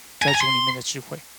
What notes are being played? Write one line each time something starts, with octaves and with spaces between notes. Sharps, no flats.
G#5
A#5
G#5
C6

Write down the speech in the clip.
在主里面的智慧，